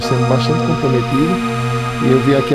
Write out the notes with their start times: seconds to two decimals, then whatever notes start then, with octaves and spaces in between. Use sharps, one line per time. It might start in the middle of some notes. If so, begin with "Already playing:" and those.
Already playing: B2 A#3 D#6
1.11 D#6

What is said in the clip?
sendo bastante comprometido. E eu vi aqui